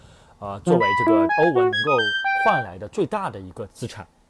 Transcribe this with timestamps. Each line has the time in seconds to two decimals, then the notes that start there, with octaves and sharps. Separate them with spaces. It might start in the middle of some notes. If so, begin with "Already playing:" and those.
0.66 F3
0.80 B5
1.07 E4
1.29 G#5
1.55 F#4
1.73 G#6
1.87 D#6
1.98 G6
2.24 G5
2.39 G5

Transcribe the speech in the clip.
啊，作为这个欧文能够换来的最大的一个资产。